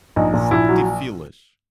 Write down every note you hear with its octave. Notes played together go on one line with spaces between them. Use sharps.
A#1 D#4
A#2
A#1 E4
F#3